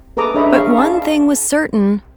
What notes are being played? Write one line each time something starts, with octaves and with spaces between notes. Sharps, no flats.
G#4 A4 B4 A#5 D6 D#6
D4 G#4 C#5 D#5 E5 B5
G#4 F5 C#6
A5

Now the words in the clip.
But one thing was certain